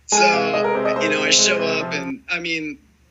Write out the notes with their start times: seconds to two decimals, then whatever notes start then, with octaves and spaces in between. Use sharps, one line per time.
0.12 G#3 G#5
0.33 C3 F5
0.54 G#3 D#5
0.64 A#4
0.74 C3 C5
0.85 D#5
0.96 G#3 C5
1.17 C3
1.38 G#3
1.59 C3
1.80 F3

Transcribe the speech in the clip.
so you know, I show up, and I mean,